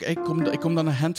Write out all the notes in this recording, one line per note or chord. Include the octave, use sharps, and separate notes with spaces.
F4
D4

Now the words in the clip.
ik, kom, ik kom dan een hand